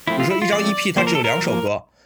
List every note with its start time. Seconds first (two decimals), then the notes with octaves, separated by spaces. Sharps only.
0.07 F3 A3 C4 E4
0.20 F4
0.30 E4
0.42 F4
0.52 F3 A3 C4 D5
0.97 F3 A#3 C5
1.07 A#4
1.15 A4
1.24 A#4
1.42 F3 A#3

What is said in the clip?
比如说一张 EP 它只有两首歌，